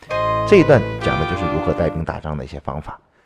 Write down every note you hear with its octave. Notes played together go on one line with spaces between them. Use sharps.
A1 C5 D#5 G#5 C6
B4
B3 F4 G4 G5 D6
D4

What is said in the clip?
这一段讲的就是如何带兵打仗的一些方法。